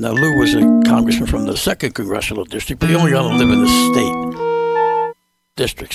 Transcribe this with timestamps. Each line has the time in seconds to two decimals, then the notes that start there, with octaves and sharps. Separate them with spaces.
0.17 A6
0.33 D4
0.62 A#3
1.34 C#4
2.81 E3
3.32 B3 D6
3.66 C#6
4.36 A#4
4.75 A5